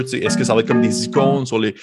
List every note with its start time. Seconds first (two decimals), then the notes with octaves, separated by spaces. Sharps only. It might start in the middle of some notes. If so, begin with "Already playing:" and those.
Already playing: G4
0.26 E3 G3 A#3 C#4
0.71 F#3 A#3 C#4 F#4
1.15 D#3 F#3 A3 C4